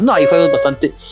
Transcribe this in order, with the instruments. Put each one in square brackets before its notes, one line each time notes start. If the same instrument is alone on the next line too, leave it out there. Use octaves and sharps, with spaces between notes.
[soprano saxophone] C#5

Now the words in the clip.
No, hay juegos bastante